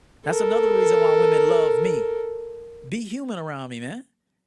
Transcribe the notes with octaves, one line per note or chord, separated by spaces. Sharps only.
A4 A#4